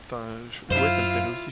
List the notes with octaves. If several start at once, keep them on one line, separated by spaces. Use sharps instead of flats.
F#2 E4 F4 C5 F5